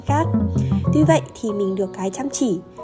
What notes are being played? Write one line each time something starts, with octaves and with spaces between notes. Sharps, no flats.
G#2
G#2
A3
F2 G#3
C3 G#3
F2 G3
C3 F3
D3 E3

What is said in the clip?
khác. Tuy vậy thì mình được cái chăm chỉ